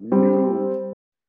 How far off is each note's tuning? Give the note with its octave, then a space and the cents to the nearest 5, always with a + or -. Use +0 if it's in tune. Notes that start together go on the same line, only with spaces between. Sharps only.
G3 +0 C4 +0